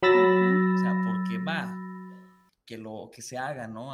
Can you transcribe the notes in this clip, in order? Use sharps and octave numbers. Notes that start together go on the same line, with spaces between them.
F#3 B5 E6 A6 A#6